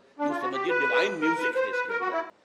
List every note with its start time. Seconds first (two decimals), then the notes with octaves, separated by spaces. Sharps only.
0.19 D4
0.30 F4
0.41 F#4
0.52 G4
0.69 B4
1.21 A#4
1.37 B4
1.55 C5
1.72 B4
1.89 A#4
2.00 F#4
2.12 E4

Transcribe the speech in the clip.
یوں سمجھیے ڈیوائن میوزک ہے اس کے اندر۔